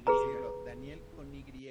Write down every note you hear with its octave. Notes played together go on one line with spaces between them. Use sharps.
G#4 B4 A#5